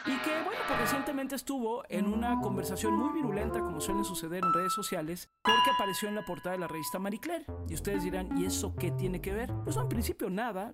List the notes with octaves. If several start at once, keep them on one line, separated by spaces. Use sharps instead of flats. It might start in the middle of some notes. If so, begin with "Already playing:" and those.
B2 G#3
F2 D3
G#1 D#5 G#5
G#3
C#2
B3
C3
F2
E4
D4
D3
D2
F4
F2
E4
E6
B5 G#6 F7
F2
F#1
D4
A#1
C#4
F2
C3
F#1
C2
A2
C3
D#2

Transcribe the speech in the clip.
Y que bueno, pues recientemente estuvo en una conversación muy virulenta, como suelen suceder en redes sociales, porque apareció en la portada de la revista Marie Claire. Y ustedes dirán, ¿y eso qué tiene que ver? Pues no, en principio nada.